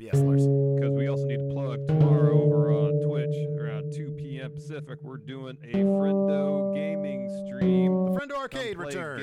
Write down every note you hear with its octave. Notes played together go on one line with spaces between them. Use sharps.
C#3
D#3
D3
G3
F#3